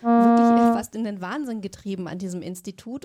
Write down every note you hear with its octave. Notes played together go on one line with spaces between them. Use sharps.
A#3